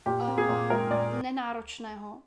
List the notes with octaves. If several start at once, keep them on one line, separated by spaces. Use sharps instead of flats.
A#2 G4
C4
G#4
A#2
G#3 A#4
A#2 D5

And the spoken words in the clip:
uh, nenáročného.